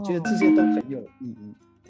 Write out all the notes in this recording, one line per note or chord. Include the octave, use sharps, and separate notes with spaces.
A3
D#4
A3